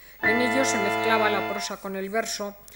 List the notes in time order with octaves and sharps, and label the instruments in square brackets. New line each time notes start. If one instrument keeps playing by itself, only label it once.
[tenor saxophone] A2 [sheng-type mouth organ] F5 [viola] A5 B5 [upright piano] A6 B6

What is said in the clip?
En ello se mezclaba la prosa con el verso